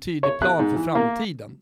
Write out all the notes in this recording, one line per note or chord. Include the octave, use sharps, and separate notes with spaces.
C#5
F#6
G#2
E3
A#3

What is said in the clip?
tydlig plan för framtiden.